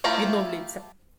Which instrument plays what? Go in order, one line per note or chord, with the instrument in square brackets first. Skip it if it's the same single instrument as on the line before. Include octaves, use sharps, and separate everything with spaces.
[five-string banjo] A3 E4 F4 G4 A#5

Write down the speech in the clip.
відновлюється.